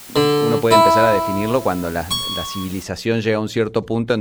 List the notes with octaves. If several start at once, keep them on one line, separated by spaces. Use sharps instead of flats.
D3
E4
C#6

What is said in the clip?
uno puede empezar a definirlo cuando la, la civilización llega a un cierto punto en